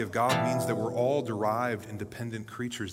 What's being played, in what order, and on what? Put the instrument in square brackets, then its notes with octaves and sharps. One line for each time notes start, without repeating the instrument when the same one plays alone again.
[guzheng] B2 E3 G3 E4 F5 A5